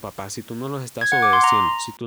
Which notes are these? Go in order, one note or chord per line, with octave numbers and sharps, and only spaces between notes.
G#6
F#5
D6
C6
A#5